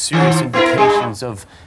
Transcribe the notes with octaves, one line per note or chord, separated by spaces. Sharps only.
D#3 F3
B3 E4 A#4
G2 G3